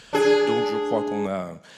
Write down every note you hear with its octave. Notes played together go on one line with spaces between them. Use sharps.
D4 G#4